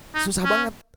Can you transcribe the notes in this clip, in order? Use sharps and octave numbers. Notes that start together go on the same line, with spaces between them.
D#4
C#4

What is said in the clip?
susah banget.